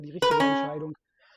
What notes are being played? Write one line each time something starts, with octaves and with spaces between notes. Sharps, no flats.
B4
A#4
C#4